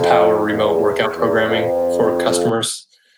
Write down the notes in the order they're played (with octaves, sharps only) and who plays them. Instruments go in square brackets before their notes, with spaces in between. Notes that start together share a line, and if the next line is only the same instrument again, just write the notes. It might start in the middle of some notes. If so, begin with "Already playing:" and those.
Already playing: [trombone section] F2
E2
E2
F2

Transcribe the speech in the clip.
power remote workout programming for customers